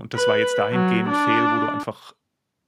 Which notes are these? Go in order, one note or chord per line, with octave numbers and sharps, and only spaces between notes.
B4
F#3
D4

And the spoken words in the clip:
Und das war jetzt dahingehend ein Fail, wo du einfach